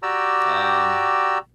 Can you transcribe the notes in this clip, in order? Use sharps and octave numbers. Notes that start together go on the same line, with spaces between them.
F#4 G4 D5 G5 A#5 E6